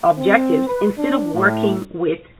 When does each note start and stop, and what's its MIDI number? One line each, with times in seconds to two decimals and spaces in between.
0.18 0.65 60
0.67 0.87 71
0.99 1.28 62
1.34 1.75 45